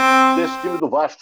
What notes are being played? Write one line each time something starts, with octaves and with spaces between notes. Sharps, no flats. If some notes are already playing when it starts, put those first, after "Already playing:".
Already playing: C4